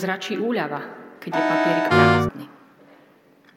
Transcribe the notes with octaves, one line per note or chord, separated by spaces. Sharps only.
D#4 E4 F#5 A5
G2 D#3 A#3 F4 F#4 D5 F#5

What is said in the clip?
zračí úľava, keď je papierik prázdny.